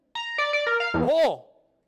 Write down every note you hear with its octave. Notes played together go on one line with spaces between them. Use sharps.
A#5
D5
D5
A#4
F5
E2